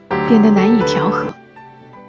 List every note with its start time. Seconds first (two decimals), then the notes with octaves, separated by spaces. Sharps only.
0.11 D2 D3 F#3 G4
0.57 A4
0.80 D3 B4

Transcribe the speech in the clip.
变得难以调和。